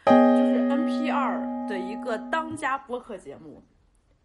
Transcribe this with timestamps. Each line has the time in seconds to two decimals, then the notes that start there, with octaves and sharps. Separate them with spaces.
0.07 B3 G#4 C#5 D#5 G5